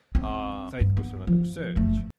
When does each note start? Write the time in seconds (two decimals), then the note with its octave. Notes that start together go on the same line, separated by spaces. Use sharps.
0.15 B3 C4
0.81 G2
0.97 B3
1.27 F3
1.76 F#1 A3